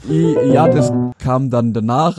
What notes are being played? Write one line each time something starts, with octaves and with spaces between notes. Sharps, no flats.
G4
A4
B4
B2 C5
B2 C5
B2 D5
B2